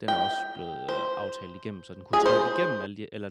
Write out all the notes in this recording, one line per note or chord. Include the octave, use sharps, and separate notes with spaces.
G5
C5
G#4
C5